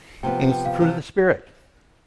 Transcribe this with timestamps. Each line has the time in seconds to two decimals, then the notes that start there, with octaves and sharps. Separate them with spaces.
0.23 C3 F3 B3 G5
0.37 A5
0.51 G5
0.65 F5
0.80 C3 F3